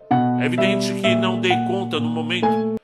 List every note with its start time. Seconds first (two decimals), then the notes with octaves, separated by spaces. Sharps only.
0.11 B2 F#5
0.58 G3 E5
1.04 A#2 E5
1.50 A#2 F#5
1.97 A#2
2.42 A3 G#5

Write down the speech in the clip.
É evidente que não dei conta no momento,